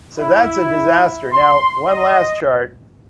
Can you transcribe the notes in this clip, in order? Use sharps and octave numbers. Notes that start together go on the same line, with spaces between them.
E4
C6
D#5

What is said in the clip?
So that's a disaster. Now, one last chart.